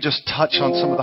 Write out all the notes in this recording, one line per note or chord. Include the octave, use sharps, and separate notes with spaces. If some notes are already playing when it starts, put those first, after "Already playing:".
C3 F3 G#3 C4 F4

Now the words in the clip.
just touch on some of the